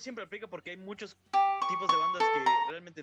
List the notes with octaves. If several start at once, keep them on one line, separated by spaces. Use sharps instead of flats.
G4
C#6
C#6
A4
A#5